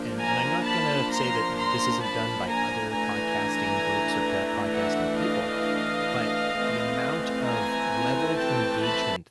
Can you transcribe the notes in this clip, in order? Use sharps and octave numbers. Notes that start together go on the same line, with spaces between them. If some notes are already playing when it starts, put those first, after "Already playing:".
Already playing: F3 A#3 D4
G#5 A#5
A5 B5
A#5 C6
A#5 C6
A5 B5
G#5 A#5
E3 A3 D4 G#5 A#5
E5 F#5
D#5 F5
E3 A3 C4
G#5 A#5
G5 A5
A5 B5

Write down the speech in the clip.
And and I'm not going to say that this isn't done by other podcasting groups or po- podcasting people, but the amount of leveled engagement